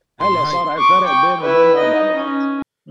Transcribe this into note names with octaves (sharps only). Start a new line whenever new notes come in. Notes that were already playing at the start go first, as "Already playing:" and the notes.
C6
C#6 D6
G5 C#6
E4 B4
D#4 D#5
C#4